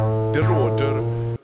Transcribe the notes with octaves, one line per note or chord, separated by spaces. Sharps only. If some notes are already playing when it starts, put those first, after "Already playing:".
Already playing: A2
A2
A#2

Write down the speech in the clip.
det råder